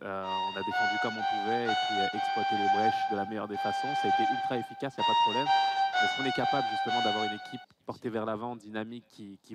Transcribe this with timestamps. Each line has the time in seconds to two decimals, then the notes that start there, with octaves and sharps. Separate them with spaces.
0.26 A#5
0.73 F#5
1.20 G5
1.67 F#5
2.15 G5
3.56 G5
4.99 A#5
5.47 G5
5.94 F#5
6.41 G5
6.89 F#5